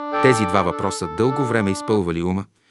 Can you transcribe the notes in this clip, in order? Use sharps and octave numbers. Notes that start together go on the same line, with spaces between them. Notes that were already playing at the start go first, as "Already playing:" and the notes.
Already playing: D4
A4 D5 G5
D4
A4
A4
D4
D4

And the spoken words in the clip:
Тези два въпроса дълго време изпълвали ума